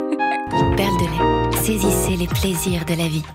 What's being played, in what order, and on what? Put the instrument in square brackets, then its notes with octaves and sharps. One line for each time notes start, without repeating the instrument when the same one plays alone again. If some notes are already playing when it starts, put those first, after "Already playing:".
Already playing: [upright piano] C4 D#4 G4
[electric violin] G#5
[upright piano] C#3 F3 A3 [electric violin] A#5
[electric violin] B5
[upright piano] A#3 D#4 G4 A#4 [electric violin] A#5
[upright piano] B2 F#3 B3 E4 G#4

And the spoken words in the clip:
Perle de lait, saisissez les plaisirs de la vie.